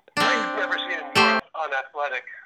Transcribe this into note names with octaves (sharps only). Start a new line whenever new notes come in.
C4 D4
A3 G4 C5